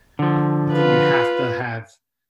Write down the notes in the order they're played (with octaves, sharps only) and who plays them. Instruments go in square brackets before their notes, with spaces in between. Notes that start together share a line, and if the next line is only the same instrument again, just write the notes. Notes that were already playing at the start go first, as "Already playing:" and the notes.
[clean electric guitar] D3 F3
[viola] F4 B4